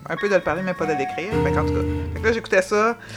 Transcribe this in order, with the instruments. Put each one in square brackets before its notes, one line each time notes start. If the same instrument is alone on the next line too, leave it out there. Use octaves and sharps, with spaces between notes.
[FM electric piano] C#6 G#6 A#6
[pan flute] F#5
[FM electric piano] E2 G2 C3 [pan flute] D4 [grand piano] A#4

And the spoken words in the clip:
un peu de le parler, mais pas de l'écrire. Fait qu'en tout cas, fait que là, j'écoutais ça